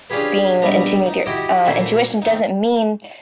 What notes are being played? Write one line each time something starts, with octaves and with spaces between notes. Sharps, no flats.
C#4 D4 F4 G4 G#4 B4
A#1 G3 B3 D#4 B4 A#5
D#4
E4 F#4 G4 D#5 G5
A#2 F#4 A4 C5 G#5 B5
C4 D#4